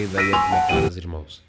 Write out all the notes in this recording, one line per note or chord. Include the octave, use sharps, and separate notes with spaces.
E6 A#6 B6 D7 D#7
G#5 C6 C#6 E6 F7
F#5 A5
D1 E3 G4 G5 D#7 F#7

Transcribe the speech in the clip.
ideia de matar os irmãos?